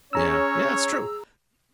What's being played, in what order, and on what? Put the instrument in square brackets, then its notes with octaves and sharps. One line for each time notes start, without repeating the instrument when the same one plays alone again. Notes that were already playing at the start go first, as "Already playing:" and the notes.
[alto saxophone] C#4 [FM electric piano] G#4 A#5 E6 [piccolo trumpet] C#5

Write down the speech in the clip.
Yeah. Yeah, it's true.